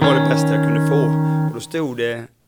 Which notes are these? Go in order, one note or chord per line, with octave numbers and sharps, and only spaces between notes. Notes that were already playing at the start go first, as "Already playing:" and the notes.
D#3 C#4